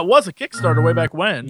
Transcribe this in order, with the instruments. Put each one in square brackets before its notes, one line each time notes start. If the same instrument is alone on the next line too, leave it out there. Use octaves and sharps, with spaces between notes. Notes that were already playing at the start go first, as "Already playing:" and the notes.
[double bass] A#2 [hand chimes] F6 A#6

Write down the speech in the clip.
it was a Kickstarter way back when.